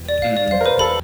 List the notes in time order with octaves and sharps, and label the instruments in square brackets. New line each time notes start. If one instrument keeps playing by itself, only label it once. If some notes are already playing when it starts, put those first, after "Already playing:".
[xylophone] D5
F5
D5
[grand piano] C5 [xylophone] F5
[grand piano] A#4
[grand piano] B4 [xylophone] C5
[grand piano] A4 [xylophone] B5